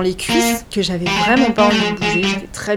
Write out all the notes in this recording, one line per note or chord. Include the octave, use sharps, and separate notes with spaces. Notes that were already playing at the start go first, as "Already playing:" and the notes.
A#3
G3
G#3
A#3
A#3
A3
G#3
G#3
G3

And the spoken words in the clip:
les cuisses que j'avais vraiment pas envie de bouger, j'étais très